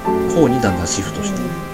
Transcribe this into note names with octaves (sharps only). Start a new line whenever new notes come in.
F#2 F#3 A3 A5
G5
B2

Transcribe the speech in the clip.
方にだんだんシフトしてい